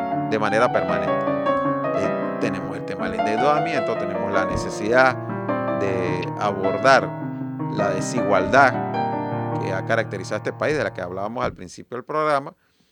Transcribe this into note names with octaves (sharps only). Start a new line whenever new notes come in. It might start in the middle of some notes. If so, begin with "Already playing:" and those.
Already playing: F#3 A3 C#4 F5
D3 F5
C#3
G5
C#3
F#5
E3 E5
G3 D#5
C#3 C#5
C#3 D5
C4 C#5
C#3 C#5
E3 D#5
E5
G3 D#5
C4
C#3
E3
E3
A3
D4 F5
E3 F#5
E3 F5
F3 E5
F3 D#5
A#3 D5
D#4 C#5
F3
F3
E4
A#2
G3
C4 D5
E4 D5
A#2
D#3
D#3
G#3
C#4 E5
D#3
D#3
C3
C3
D#3
G3 D#5
C3
C3 D5
D4 D#5
A#2 E5
G3 F#5
A#3 G5
D4
A#2
D#3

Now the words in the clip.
de manera permanente. Eh, tenemos el tema del endeudamiento, tenemos la necesidad de abordar la desigualdad que ha caracterizado a este país, de la que hablábamos al principio del programa,